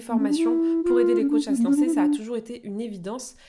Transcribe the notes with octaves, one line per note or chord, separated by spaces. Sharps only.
A#3
C#4
D4
E4
F4
C#4
D4
C#4
A#3
C#4
D4
E4
D4